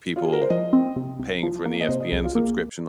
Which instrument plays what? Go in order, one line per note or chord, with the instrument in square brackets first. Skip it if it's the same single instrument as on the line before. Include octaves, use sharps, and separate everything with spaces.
[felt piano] F4
G#4
A#4
C5
[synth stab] F3 [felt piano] D#5
[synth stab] C4
C3
C2
F3
A#3
[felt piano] D#5
[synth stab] C3 [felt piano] C5
[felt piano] D#5
[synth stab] C2 [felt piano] G#4
[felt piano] F4
[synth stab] A#3 [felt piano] G#4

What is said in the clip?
people paying for an ESPN subscription